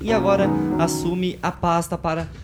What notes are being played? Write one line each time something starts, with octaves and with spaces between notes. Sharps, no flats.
B2 A#3 C#4
F#2 D#3 G#3 B3 D#4
D#3 F#3 C#4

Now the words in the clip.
e agora assume a pasta para